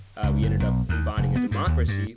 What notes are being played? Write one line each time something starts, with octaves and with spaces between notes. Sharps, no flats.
C#2
F#1
B1
D#2
F1
B3
G2
D#2
G2